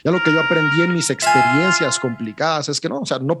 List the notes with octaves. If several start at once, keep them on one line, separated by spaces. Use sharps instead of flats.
A#4
F4 E5 G#5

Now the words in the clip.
Ya lo que yo aprendí en mis experiencias complicadas es que no, o sea, no